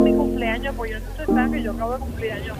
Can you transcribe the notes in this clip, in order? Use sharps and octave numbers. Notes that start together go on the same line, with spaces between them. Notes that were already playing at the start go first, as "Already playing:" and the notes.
Already playing: A3 C4 F4 A#4 D#5
A#3 D#4 G4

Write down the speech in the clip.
mi cumpleaños, pues yo yo acabo de cumplir.